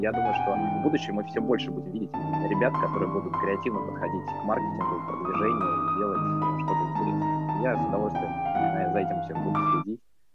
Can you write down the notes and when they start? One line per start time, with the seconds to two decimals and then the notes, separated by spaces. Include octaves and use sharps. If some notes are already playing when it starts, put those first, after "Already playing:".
Already playing: E2 B2
0.14 F#5
0.25 G#5
0.33 G5
0.53 G#2 E3
1.34 F2 D3
2.14 F#2 D#3 A5
2.33 A5
2.54 B5
2.74 C6
2.93 G2 E3 C#6
3.34 C6
3.74 G2 D3 B5
4.01 A#5
4.28 A5
4.54 G#2 E3 A#5
4.81 C6
5.08 C#6
5.25 D#6
5.34 G2 E3 D6
5.61 D#6
5.88 D#6
6.15 G#2 D#3 D#6
6.42 B5
6.68 A#5
6.95 G#2 D#3 A5
7.22 A#5
7.49 A5
7.75 E2 C#3 E3 G#5
8.15 G5
8.45 F5
8.55 G2 E3 F#5
8.95 F5
9.35 G#2 D#3 A5
9.55 D6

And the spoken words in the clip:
Я думаю, что в будущем мы все больше будем видеть ребят, которые будут креативно подходить к маркетингу, продвижению и делать э, что-то интересное. Я с удовольствием за этим всем буду следить